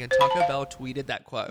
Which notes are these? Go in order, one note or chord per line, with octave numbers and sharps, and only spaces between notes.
C5
B5
A5
F5